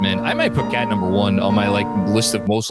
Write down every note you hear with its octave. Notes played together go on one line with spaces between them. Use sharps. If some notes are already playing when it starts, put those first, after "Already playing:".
Already playing: A#2 A#5
D4
G#3 A#5
A#2
D3 A#5
D4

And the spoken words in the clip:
man. I might put KAT number one on my like list of most